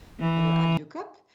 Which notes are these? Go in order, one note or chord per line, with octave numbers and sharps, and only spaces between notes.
E3